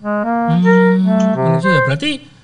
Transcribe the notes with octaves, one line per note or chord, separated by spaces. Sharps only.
G#3
A#3
A#4
A3
C3
C5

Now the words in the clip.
Hmm, unik juga. Berarti